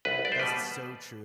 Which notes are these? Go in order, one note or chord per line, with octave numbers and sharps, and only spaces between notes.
C2 B4
D5
C5
B2 G3 B3 B4